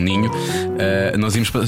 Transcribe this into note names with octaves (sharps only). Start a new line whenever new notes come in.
F#2 B4
B4
C#3 F3 A#4
F#2 F#4
F3 B3
A#2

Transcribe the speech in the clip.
ninho, eh, nós íamos,